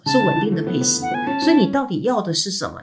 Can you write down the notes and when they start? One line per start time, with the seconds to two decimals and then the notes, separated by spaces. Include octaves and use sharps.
0.06 C#3 A5
0.22 D3
0.36 E3
0.52 A3
0.67 B3
0.81 B3
1.02 F#5
1.11 B3 G#5
1.27 C#4 A5
1.42 C#4
1.58 C#4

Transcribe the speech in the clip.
是稳定的配息。所以你到底要的是什么？